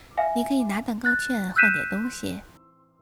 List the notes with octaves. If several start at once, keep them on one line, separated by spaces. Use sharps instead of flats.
E5 F5 G#5
F#6 A6
E6 F#6 G6 B6 D#7 E7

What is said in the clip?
你可以拿蛋糕券换点东西。”